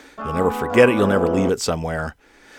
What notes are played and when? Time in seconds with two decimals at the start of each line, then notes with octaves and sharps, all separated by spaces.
0.18 A3 D4 G#4
0.41 B3
0.70 A#3 B3 D4 C#5
0.97 G#2 E3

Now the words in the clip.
You'll never forget it. You'll never leave it somewhere.